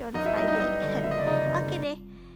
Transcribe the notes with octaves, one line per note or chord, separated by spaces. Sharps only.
F#2 D#4 D#5
E4 E5
G3 D#4 D#5
D#4 D#5
E5
B3 D#4 D#5
D3
F#1 E5
D#5
D5
C#3 D#4 D#5
F#1